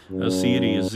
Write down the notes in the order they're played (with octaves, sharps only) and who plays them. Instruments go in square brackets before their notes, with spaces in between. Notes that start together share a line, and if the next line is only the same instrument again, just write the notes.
[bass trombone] F#2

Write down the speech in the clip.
Sīrijas